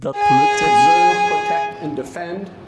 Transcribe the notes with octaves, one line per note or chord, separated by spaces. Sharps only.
G#4 G#5